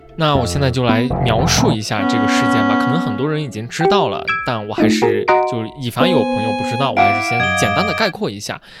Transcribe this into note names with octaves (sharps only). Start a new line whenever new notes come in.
F2
B3
F1 D#2
F1 F2 B2
C2 A#2 D#3 A3
B3 C#4
G4 G5
E6 G#6 D7
A3 D#4 F4
F#4 G#4 A#4
F#4 D#5 F#5 A#5 C6 D7
B3 C5 G#5
E4 F5 F#5 D6 D7
F#2 D#5 G#6 G7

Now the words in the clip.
那我现在就来描述一下这个事件吧，可能很多人已经知道了，但我还是就以防有朋友不知道，我还是先简单的概括一下。